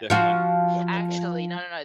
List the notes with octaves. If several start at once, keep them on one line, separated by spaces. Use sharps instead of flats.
F3 F4 F#4